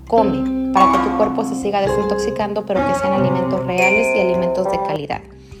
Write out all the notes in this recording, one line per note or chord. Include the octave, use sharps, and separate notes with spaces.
C4
E3 C#6
D3 F3
C2 G#4 C5
C#4
C3
C3 D7 D#7
G3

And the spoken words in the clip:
Come para que tu cuerpo se siga desintoxicando, pero que sean alimentos reales y alimentos de calidad.